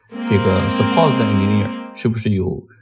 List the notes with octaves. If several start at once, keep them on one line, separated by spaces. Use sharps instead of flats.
G#3 A#3 C4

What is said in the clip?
这个 support 的 engineer 是不是有